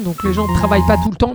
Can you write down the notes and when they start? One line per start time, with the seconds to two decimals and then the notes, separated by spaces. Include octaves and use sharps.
0.18 E6
0.24 E2 C#6
0.37 C6
0.48 F3 A#5
0.61 G#5
0.73 E2